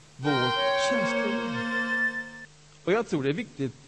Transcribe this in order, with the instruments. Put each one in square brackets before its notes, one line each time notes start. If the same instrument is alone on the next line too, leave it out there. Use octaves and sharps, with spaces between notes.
[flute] A#4 [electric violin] G5 C6
[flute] C#5
[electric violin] A#3 C5
[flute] A6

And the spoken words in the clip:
vårt känsloliv. Och jag tror det är viktigt